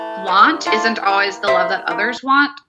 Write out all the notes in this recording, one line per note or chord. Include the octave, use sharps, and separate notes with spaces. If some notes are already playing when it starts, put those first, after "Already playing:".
Already playing: E3 A3
C3 G3 A#3
E3 A3 D4 F4
E3 A#3
E3 G3 A#3 C5 E5
E3 A#3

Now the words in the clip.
want isn't always the love that others want.